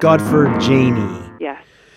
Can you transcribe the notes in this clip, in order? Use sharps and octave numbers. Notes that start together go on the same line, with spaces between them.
G#2
F2 A2 F#3 B3 C4
F2 G#2 A#3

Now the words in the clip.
God for Janie, yes